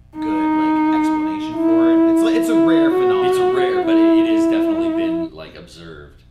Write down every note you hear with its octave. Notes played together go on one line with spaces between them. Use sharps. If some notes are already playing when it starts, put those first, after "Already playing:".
D#4
E4
E4
F#4
E4
E4